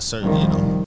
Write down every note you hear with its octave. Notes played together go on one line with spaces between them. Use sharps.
C2 G#2 C3 D#3 F3 G3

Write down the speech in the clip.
certain, you know,